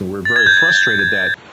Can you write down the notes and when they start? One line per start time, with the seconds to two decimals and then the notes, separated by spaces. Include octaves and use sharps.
0.25 A6
0.36 G#6
0.46 G6
0.57 G#6
0.99 G#6